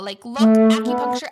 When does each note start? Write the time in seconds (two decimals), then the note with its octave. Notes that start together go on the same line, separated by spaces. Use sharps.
0.38 A3
0.85 B3